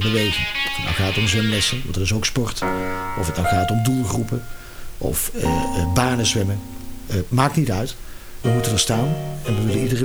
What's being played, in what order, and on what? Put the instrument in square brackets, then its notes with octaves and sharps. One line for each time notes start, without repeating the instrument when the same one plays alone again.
[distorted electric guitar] F3
D#4
G#3
C#4
G2
C3
A#3
D#3
[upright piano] F#2
F5
[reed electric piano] F2 A#3 C4 C#5 G5 A#5
[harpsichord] F4 F#4 A#4 D#5 G5
D3 D#3 F#3 A#3
B2 B3 G#4 C6 D#6
A2 C3 E3 G3 C4